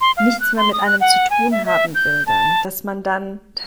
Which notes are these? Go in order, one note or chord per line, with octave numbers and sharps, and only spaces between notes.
C6
F5
F#6
C6
D#6
F#6
F#5
G#5
E5
E5
G6
A5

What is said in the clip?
nichts mehr mit einem zu tun haben will dann, dass man dann,